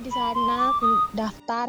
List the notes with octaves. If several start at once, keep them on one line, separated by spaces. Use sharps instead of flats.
B5
C6
D6
D#6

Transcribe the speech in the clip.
di sana daftar